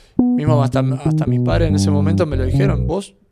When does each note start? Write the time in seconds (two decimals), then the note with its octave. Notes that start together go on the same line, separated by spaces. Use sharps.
0.19 B3
0.47 B2
0.73 C3
1.05 D#3
1.27 B2
1.51 G#1
1.69 G2
2.32 F1
2.54 C#3
2.67 B1